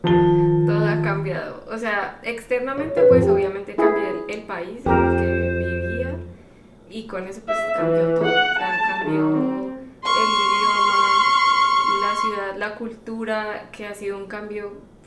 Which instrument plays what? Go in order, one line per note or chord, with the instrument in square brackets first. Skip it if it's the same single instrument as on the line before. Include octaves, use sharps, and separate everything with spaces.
[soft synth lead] D#3 [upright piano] F3 A5 G7
[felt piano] C#5
B4
F2
G4
[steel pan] E4 G#4
[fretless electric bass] F2 [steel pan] G4 A#4 [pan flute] C5
[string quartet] E5
E3
F#5
A5
D#3
C4
C6 C#6 F6